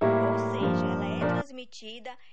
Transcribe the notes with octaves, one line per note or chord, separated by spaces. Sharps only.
A2 G3 A#3 E4
G2 F3 A#3
A#2 F3 A#3 D4